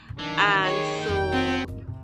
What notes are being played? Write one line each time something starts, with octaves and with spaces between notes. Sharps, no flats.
D#3 E3 D4
D#4 G4 G#4 C#5
G5
B3 C4